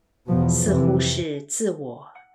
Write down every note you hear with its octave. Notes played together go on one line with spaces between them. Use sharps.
E2 B2 F3
F2 C3 E3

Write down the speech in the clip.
似乎是自我